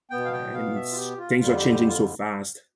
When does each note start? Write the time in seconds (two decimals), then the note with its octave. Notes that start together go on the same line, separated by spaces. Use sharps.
0.11 B2 B3 G5
0.25 F5
0.33 G5
0.54 F5
0.75 E5
0.91 F4
0.96 G4
1.18 F4
1.39 F2 D3 G3 F4
1.56 G4
1.71 G4
1.87 F4